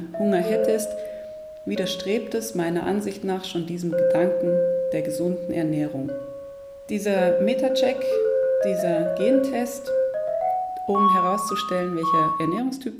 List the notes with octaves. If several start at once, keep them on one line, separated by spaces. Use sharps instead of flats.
E5
A4
C5
C#5
D#5
C#5
C5
C5
C#5
C5
C5
C#5
C5
A4
C5
C5
D#5
E5
D#5
C#5
C5
C#5
C5
D#5
E5
F#5
C#6
D#6
C#6